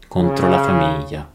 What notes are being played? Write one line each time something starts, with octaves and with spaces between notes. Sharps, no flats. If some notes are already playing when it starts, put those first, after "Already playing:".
C#3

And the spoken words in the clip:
contro la famiglia.